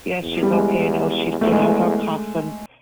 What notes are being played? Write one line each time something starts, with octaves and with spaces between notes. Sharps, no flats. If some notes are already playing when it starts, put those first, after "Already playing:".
E2
G3
G#3
E2 A3
G#3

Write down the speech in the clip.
Yes, she's okay now. She still has her cough and